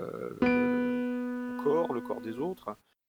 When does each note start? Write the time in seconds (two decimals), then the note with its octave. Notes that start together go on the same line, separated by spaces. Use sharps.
0.42 B3 D7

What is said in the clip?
Corps, le corps des autres.